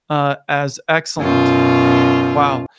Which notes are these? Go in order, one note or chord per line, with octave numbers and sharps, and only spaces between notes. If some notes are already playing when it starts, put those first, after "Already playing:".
F#2 B2 F4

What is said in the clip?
uh, as excellent. Wow.